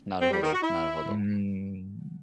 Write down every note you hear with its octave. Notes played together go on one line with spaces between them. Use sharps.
C4
G3
D#3
F#4
E4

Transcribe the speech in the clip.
なるほど。なるほど。うん。